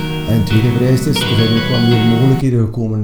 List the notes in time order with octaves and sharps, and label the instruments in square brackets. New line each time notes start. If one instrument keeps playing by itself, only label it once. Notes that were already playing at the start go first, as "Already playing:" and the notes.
Already playing: [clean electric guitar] D#2 D#3 F#3 A#4
C#2 B2 F#3
A#4
G#2 D#3 F#3 B4
C#5
B4
F#4
E2 D#3 F#3